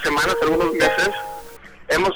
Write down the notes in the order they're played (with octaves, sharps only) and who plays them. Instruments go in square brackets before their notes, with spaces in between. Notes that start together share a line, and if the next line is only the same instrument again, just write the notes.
[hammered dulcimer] A#4
[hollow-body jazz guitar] C5 D#5 G#5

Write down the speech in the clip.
semanas, algunos meses, hemos